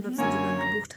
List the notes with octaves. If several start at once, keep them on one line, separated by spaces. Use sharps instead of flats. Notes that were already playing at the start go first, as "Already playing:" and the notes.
F#2 D3 A#3 C#5 G#5
A#5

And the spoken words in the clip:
Mhm. nutzen, die man gebucht